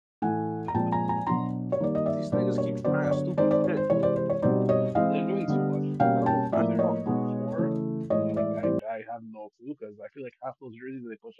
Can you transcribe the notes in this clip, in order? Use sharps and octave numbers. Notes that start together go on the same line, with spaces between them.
A2 E3 A3 F#5 G#5
A#5
A#2 F3 G#3 C4 G5 A5
G#5 A#5
G#5 A#5
B2 F#3 B3 D4 A#5 C6
C#5
D#3 G3 A#3 D5
D#5
D5 E5
B2 G3 A#3 D4 C5 D5
C#5
D3 F#3 B3 C5 D5
D5
C#5
D#3 G#3 C4 D#4 C5 D5
C5 D5
C#5
C5
C3 E3 G#3 C#5
C5 D5
C5
C#5
B2 G3 C4 D#4 C5 D5
C#5 D#5
E3 G#3 C4 D#5 F5
D3 G3 B3
B2 G3 A#3 C#4 F5 G5
G5 A5
A2 F3 A#3 D5 E5
C#5 D#5
B2 G#3 B3 D#4
C#3 E3 A3
A2 E3 G#3 C#5 D#5
D5 E5
A2 E3 G3 C4 C5 D5